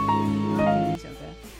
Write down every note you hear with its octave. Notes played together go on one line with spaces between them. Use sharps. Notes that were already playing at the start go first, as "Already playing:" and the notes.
Already playing: G#2 D#3 G#3 C#4 F4 C#6
A#5
D#5
F5